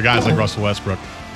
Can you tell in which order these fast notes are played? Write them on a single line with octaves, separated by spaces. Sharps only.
F4 B3 D#4 A#3 D#3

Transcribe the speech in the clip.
guys like Russell Westbrook